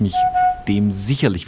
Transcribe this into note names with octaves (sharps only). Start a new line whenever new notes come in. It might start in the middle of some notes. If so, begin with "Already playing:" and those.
F#5
F#5